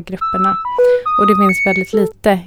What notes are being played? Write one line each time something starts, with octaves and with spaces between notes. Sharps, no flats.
E6
B5
B4
D#6
C#7
A4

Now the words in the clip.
grupperna. Och det finns väldigt lite